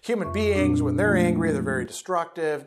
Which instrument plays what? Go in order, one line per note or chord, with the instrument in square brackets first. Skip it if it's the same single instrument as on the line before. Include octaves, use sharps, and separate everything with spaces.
[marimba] F2 E5 C#6
A#2 G3 C4 D4
F3 G#3 A3 F4